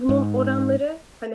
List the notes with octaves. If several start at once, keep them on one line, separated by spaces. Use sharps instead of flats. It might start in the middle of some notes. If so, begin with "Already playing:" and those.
G#2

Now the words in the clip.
bunun oranları hani